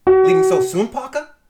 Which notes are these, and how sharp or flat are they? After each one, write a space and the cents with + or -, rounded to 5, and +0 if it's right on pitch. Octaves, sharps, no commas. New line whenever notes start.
F#4 +35